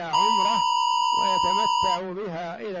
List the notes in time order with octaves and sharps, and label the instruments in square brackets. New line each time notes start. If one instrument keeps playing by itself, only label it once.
[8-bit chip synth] A#5 B5